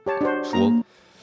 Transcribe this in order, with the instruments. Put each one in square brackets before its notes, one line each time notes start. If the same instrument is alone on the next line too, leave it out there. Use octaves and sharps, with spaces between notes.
[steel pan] G4 C#5 A5
D4 F#4 C5
[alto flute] A#3 [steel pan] A#5